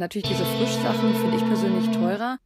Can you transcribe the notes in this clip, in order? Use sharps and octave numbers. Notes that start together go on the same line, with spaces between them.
C3 A3 A#4 B4